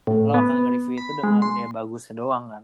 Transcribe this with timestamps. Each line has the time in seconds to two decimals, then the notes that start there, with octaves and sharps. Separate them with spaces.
0.07 A2
0.34 B3
0.98 B5
1.23 G#3
1.42 C6